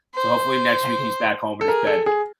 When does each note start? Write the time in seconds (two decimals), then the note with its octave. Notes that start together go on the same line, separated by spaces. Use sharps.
0.15 C5
1.61 A4
1.68 G#4 A#4
1.87 A4
2.06 G#4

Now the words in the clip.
So hopefully next week he's back home in his bed.